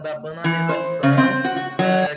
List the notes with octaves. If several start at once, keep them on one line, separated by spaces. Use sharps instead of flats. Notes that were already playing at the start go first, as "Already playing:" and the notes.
E3
C5
C#3
C4
F#4
F#4
F#3